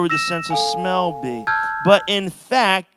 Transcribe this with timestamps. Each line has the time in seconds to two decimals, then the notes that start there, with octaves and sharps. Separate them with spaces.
0.10 E6 A#6 E7
0.50 A4 F5 G#5
1.47 A5 E6 F6 G6 G#6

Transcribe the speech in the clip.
would the sense of smell be? But in fact,